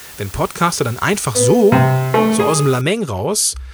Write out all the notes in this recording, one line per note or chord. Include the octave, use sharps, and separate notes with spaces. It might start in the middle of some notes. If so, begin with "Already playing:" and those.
B3
C3
A3
G#4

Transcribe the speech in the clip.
wenn Podcaster dann einfach so, so aus dem Lameng raus